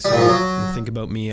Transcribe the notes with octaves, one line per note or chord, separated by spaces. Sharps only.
G3
A#2
F3
F#3